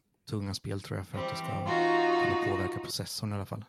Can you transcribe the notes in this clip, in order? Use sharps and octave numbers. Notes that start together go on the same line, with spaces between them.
E3 G3 C4
D#4 F4 F#4